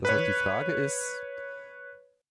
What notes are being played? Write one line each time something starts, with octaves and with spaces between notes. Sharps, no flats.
B4 C#5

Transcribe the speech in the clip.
Das heißt, mhm. die Frage ist,